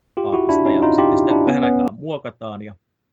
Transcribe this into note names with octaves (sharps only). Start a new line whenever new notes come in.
F4 G4
E4 F#4
D4 E4
C#4 D#4
D#4 F4
F4 G4
D4 E4
B3 C#4
B3 C#4